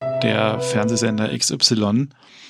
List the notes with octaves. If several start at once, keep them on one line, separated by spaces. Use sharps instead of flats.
C3 E5
B3
B3
B3 B4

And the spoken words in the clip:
der Fernsehsender XY,